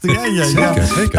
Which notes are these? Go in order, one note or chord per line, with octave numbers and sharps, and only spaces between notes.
F4
E4
E4
G3 C4 F4
G4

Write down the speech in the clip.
Ja, ja, zeker, zeker.